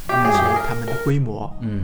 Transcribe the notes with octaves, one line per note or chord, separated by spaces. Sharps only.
G4
G#4
G4
G#4
A#4
A#4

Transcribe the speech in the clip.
还是他们的规模，嗯。